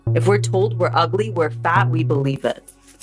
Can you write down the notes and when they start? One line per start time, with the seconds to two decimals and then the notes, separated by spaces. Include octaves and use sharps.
0.07 A#2
1.76 B2
2.18 C#3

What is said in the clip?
If we're told we're ugly, we're fat, we believe it.